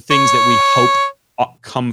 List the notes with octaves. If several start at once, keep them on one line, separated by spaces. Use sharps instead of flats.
C#5